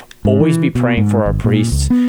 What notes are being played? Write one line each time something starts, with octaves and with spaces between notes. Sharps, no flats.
G#2
E3
B2
G#2
G#1
A#2
C#2
B3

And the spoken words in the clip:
always be praying for our priests